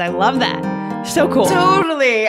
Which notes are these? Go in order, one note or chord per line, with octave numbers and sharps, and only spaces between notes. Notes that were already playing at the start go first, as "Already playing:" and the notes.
F2
D#3
G3
A#3
F2
D#3